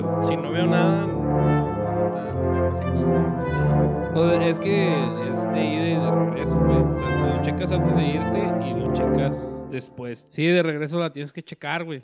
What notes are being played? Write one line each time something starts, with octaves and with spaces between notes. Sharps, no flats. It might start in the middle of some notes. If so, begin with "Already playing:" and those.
Already playing: G#2 E3
G#4
A2 E3 F4
A4
D2 D3 F3 A4
A4
G#2 F3
F2 C3 F3 A4
C5
E2 C3 F3 D5
C5
D2 D3 F3 B4
G#2 E3 B4
C5
A2 E3 D5
C5
A2 F3 B4
A4
G#2 E3 G#4
A4
D2 C3 E3 B4
C5
F2 D3 F3 C5
E2 D3 F3
B4
A2 F3 A4
D2 C3 F3 F4
A4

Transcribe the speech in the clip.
güey. Si no veo nada, no, güey. La neta lo dejo así como está. Sí, es que es de ida y de regreso, güey. O sea, se lo checas antes de irte y lo checas después. Sí, de regreso la tienes que checar, güey.